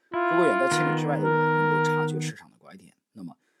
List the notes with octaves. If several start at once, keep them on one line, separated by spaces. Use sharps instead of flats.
E4 F4
D#3 B3
A#4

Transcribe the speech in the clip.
如果远在千里之外的我能够察觉市场的拐点，那么